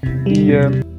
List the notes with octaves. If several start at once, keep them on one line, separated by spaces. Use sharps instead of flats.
C3
G3
C3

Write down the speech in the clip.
E eh,